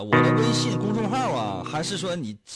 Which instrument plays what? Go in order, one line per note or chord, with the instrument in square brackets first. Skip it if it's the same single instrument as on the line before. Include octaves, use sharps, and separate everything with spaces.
[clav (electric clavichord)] B2 D#3